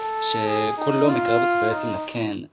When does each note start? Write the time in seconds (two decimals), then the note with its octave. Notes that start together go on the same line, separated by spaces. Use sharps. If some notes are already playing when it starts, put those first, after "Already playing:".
Already playing: A4
0.46 G#4
0.77 D#4
1.08 F4
1.71 D#4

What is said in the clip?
שכל לא מקרב אותך בעצם לכן.